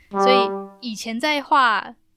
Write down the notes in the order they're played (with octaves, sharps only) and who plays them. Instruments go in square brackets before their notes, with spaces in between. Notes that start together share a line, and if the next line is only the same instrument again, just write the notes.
[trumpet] G3